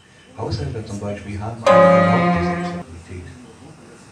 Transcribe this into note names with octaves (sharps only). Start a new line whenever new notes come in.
C#3 F3 G3 G#3